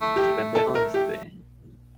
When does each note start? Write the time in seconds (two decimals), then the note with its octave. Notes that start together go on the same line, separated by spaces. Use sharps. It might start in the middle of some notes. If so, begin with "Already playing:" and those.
Already playing: A3 E4
0.16 G4
0.55 A4
0.75 A#4
0.94 G4